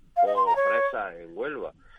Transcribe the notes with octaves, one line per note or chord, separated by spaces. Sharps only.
F5
D#5
C6
A#5
C#5